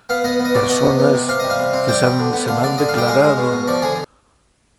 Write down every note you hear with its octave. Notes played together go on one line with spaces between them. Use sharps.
B3 F5
B3 D#5
B3
D#5
B2 D5
B3 D#5
C3
B3
C3
C3 F5
G3 D#5
F5
C3
C4
G3 G5
G3
D3
B3
D3 F5
D3 D5
D3 D#5
F5
G3 G5
G#3 F5
G#3
B2
B2
F3 D5
D3 G#4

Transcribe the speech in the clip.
Personas que se, se me han declarado